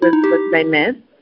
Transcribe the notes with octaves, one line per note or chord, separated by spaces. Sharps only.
E4
D#4
G4